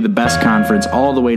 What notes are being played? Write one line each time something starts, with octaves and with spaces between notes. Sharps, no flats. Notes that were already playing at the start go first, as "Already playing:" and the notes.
E2 C#5 F5 G#6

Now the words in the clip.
the best conference, all the way